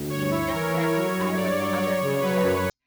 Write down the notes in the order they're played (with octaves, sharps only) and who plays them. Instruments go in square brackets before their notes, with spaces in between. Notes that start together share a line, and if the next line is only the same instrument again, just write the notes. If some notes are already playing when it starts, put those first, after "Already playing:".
Already playing: [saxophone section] D2
[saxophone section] G2 [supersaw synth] C#5
[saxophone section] E4
[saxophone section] E3 [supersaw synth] A#4
[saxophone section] E4
[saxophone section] F#3 [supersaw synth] C#5
[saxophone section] G2
[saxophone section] G2 [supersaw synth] D5
[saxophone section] F#3
[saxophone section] F#3 [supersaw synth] C#5
[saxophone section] C#3
[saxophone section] F#3 [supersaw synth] B4
[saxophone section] F#2